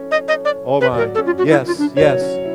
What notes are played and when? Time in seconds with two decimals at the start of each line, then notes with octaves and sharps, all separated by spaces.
0.11 D#5
0.28 D#5
0.45 D5
0.81 B4
0.98 A#4
1.15 A4
1.26 F4
1.38 F#4
1.50 E4
1.67 F4
1.78 D4